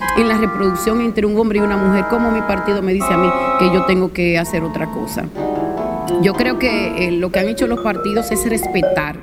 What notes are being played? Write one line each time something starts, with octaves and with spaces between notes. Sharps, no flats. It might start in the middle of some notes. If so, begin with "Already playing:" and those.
C5 G#5 B5 C6
F4 G4
D#4 E4 G#4 A#4
C4 C#4 E5 C#6 D#6 E6
A3 A#5
G3 G#3 D#4 F#4
E3
A3 B3 E4
F3 B5
D#4 E4 G4 C6
A#3 E4 A4 F5
C#5
F4
D#6
A#4
F5
F#4
F4
F#5
C#5